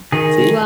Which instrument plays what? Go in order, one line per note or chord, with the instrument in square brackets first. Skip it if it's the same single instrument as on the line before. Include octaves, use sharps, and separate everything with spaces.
[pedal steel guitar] D#3 G#4